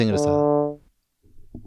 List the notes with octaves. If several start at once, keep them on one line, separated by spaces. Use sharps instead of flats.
D3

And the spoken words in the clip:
engraçada.